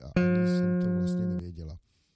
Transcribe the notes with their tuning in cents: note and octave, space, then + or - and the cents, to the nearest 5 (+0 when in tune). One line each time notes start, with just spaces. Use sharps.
F3 +40